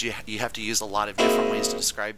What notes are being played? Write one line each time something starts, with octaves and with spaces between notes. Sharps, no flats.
A#3 C4 D#4 E4 F#4 G#4